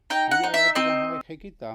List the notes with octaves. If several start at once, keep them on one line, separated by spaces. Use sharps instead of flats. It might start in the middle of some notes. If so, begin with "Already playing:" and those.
D#4 G5
F#5
D#4
E5
C4 D#5